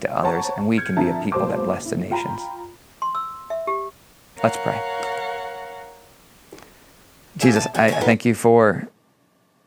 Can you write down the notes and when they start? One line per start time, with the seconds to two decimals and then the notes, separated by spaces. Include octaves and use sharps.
0.22 C5 C#5 F#5 A5 A#5 C#6
0.78 F6 G6 G#6 C#7
0.97 D3 F3 C4 E5 A5 A#5
1.32 F#1 C#2 B2 C5 A5 D6
1.85 E4
2.11 F4 G5 A#5 B5
3.02 C6
3.15 E6
3.50 E5
3.67 G4
4.38 A#4 C#5 F5 F#5
7.41 G4 G#4 E5 F5
7.53 B2 A5
7.75 D2 B2 B3 F#4 C#5 F#5
7.88 G2 F#3 A#3 C#5 G#5
8.01 A#3 B3 D#4 F4 A4